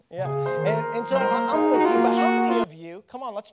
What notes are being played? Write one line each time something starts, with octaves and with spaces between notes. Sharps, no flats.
C3
C#3 G#4
C5
D#3
A#4
F#3
C5
G#3 A#4
A#3
D#4 G#4
D#4 F#4
F4
A#3
F#4
F4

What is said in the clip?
Yeah. And, and so I, I'm with you, but how many of you, come on, let's